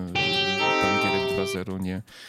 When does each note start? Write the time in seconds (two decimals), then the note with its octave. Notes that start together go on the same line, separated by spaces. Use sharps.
0.16 F#3 G4
0.58 C4 D#4 A4
1.00 C3